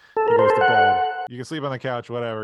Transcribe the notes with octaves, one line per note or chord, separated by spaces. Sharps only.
A4
A#4
C5
A4
F#5